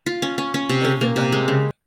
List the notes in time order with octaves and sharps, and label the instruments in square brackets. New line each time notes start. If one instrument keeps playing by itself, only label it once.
[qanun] F4
C#4
C#4
C#4
C3
C#4
A#3
C3
G#3
C#3